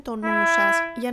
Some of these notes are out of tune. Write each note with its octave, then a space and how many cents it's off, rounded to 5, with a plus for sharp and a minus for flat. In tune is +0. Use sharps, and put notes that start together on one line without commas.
E4 +20